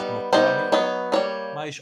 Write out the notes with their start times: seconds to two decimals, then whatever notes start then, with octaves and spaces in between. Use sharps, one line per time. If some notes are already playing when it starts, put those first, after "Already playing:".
Already playing: G3 B3 D#4
0.33 G3 B3 D#4 C5
0.72 F#3 B3 D#4 C#5
1.12 G3 A#3 D#4 C#5